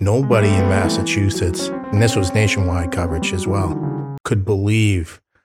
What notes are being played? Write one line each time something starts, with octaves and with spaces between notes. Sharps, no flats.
G#3
G3
A3
C4
B3
A3
E3
F#3
C#4
C4
C4
C4
C#4
C4
C#4
C4
C4
B3
C4
G3
F#3
E3
D#3
D3
C#3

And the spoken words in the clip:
Nobody in Massachusetts, and this was nationwide coverage as well, could believe